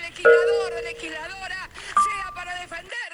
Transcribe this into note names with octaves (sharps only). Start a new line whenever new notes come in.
A#4 C5 D5 D#5
D6